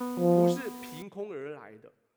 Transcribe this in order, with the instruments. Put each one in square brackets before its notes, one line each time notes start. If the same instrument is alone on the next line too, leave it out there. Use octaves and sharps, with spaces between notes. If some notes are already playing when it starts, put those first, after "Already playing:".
Already playing: [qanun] B3
[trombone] F3